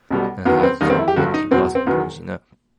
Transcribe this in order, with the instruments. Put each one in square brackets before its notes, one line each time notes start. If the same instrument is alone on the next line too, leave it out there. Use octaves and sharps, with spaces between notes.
[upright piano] B1 B2 G3
E2 D#3 F#3 B3
B3
C4
E1 D#2 D#3 G3 D#4
C4
E4
G4
G1 G2 F#3 F#4
D#4
E2 B2 F#3 C4
C4
E1 E2 D#3 F#3 B3